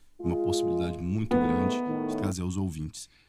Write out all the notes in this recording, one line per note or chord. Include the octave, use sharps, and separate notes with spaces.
G#3 F4
G#2 D#3 A3 B3
A2 D#3